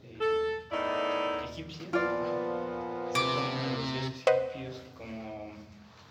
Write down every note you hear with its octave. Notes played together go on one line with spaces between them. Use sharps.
A4
E2 A2 D#3 D#4 E4 D5
A#2 F3 B3 F4 D5
C3 D6
B4 C5 D#5 F#5